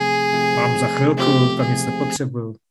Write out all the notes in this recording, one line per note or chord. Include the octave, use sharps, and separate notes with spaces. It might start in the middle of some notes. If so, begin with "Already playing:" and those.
Already playing: C3 F3 A3 C4 G#4
C3 F3 A3 C4
C3 F3 A3 C4 G4
G#4